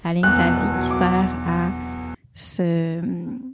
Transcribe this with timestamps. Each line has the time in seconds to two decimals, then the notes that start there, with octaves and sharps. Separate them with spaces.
0.23 E2 F#6
0.40 B2
0.57 E2
0.74 F#3
0.90 D6